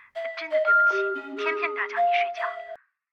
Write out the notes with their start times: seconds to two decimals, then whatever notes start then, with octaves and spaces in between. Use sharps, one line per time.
0.15 E5
0.50 D#5
0.66 F6
0.91 G4
1.14 C#4
1.36 G#4
1.96 F5
2.37 E5